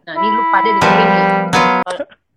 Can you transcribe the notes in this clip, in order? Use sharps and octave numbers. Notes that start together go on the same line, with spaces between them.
E4
F3 G3 B3 A#4
F#3 B3 F4